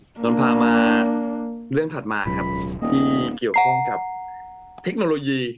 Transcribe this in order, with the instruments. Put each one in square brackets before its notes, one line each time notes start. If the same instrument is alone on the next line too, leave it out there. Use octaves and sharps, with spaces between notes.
[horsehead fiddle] A#3 D4
[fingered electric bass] D1 B2 F#3 [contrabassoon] C#2 [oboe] B5
[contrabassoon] D#1 [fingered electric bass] A#3 B3 [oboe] D#5
[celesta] F#5 A#5 C7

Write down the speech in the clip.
นนท์พามาเรื่องถัดมาครับที่เกี่ยวข้องกับเทคโนโลยี